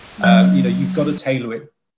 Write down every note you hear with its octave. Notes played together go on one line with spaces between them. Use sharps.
F#3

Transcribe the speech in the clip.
Mm-hmm. Um, you know, you've got to tailor it